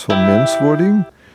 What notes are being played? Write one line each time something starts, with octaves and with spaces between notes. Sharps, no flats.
E4 G4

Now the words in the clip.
van menswording